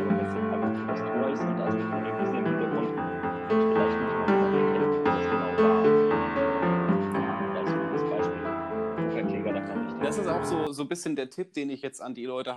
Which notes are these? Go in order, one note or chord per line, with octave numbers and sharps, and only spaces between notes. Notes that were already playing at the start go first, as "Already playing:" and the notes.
Already playing: G2 D3
G2
A3
A2
A#1
A#3
F3
A2
A#1
G3
E3
D3
F2
F2
A3
E2
F1
G3
D3
D3
F2
F2
A3
D3
E2
C#4
F3
G2
A1
G3
E3
D3
F2
E4
A3
E3
G2
D4
A#3
D2
E1